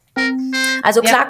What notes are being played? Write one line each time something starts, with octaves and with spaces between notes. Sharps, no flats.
C4 A#4
C5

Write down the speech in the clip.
Also klar ja.